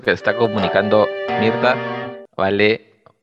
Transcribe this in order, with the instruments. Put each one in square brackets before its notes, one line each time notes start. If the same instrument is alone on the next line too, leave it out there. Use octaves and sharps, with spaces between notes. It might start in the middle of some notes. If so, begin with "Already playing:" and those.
[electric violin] G4 D5
[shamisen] E3 F#3 D4
[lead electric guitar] B2 [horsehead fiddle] A#3 [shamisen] B3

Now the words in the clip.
que está comunicando Mirta vale